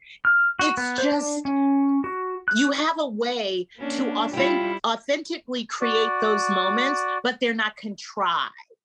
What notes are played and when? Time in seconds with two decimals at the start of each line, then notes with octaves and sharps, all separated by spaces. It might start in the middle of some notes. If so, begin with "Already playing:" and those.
0.25 F6
0.59 F#4
0.77 B3
0.98 C5
1.12 D4
1.45 C#4
2.04 F#4
2.48 F#6
3.78 A#3 C#4 D4
4.33 G3 E4 F4 G5
5.81 F#4 D5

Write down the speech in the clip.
it's just you have a way to authentic, authentically create those moments, but they're not contrived.